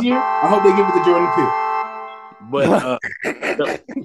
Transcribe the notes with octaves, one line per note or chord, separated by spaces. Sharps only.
A3 G4 C6 E6